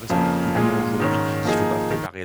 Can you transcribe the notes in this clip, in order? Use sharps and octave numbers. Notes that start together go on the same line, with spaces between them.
F2 C#3 F3 A#3
A#2 G#3 F4 G#4
G#2 D#3 C#4
F3 A#3 D#4 G#4
D#3